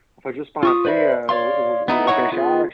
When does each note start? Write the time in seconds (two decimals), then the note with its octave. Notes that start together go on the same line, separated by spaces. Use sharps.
0.63 F4 C#6 D#6
0.85 B4 C5 D5 E5 B5
1.29 C#5 D5 F5 C6
1.88 B3 D#4 E4
2.07 D#4 E4 C#5 F#5 C#6
2.32 B3 F4 G#4